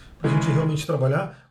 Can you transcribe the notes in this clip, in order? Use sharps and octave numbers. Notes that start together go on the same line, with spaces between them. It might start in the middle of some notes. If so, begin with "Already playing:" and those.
C#3 E3 G#3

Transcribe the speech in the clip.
para a gente realmente trabalhar.